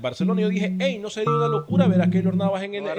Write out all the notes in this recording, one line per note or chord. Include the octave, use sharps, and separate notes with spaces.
F#3
D3 A#4 D6 E6
A2 F3 F#3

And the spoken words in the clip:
Barcelona. Yo dije, hey, ¿no sería una locura ver a Keylor Navas en el, No en